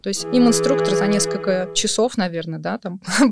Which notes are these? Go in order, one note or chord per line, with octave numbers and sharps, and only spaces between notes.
E3 G#4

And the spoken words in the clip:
То есть им инструктор за несколько часов, наверное, да, там,